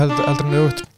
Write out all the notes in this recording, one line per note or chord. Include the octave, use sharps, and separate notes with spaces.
D4
F4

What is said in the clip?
heldur, heldur en auðvitað